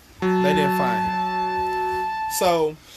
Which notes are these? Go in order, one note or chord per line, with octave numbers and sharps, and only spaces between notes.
F#3 A5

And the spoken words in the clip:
they didn't find him. So,